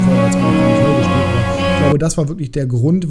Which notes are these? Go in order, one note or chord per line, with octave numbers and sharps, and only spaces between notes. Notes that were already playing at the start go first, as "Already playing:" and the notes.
Already playing: A#2 F#3
C#4
D#2 D#3 F#3 C#4
F#2 F3
F#2 F3 C#4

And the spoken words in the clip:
vorher jetzt auch nicht gerade toll gespielt, aber ich glaube, das war wirklich der Grund,